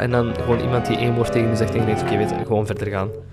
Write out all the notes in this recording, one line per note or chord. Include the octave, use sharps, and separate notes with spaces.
B3 B4 C#5
E2
C#5 D#5
B2
G#3 F5
F#5
G#3 D#5 F5
B3
C3 D5 E5
G#3
C3
F3 F#5
G5
F3 E5 F#5
F5 G5
G#3
G#5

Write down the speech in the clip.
En dan gewoon iemand die één woord tegen je zegt en je denkt... Oké, weet je, gewoon verder gaan.